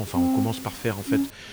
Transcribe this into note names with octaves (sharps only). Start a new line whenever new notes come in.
C4
C#4